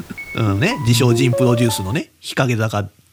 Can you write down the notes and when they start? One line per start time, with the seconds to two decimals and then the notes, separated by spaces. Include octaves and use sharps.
0.18 C#7
0.47 D4
0.71 B5
0.87 A#2
1.10 F4
1.33 C#5
1.47 D5
1.69 A5